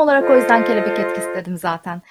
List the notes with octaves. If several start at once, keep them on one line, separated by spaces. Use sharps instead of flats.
F4 A4 C5 D#5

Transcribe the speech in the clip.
olarak o yüzden kelebek etkisi dedim zaten.